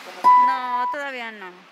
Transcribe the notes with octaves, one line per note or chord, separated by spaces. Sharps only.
B5